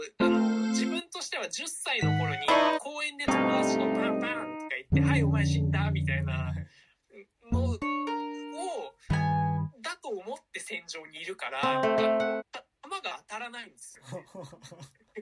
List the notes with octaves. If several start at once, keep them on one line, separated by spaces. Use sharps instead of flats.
A3 C4 F4
G#2 D#3 F#5 B6
D#4 E4 B4 D5 A5 C6 C#6
G2 B2 G3 A3 C4 D#4 D#5 F5
F2 D3 B3 C#4
F2 A#3
D4 C#5
A#4
G2 D#3 B3 G#5
C4
A3
A3
F#5